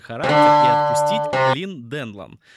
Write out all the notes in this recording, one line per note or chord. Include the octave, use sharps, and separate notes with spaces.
C3
D3
C3